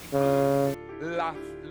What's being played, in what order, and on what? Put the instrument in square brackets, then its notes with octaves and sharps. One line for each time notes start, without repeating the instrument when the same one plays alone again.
[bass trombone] C#3